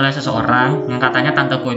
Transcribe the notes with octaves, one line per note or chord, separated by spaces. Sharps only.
D#4
D4
D#4
F#4
G#4
F4
D#4
F4
D#4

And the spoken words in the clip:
oleh seseorang yang katanya tanteku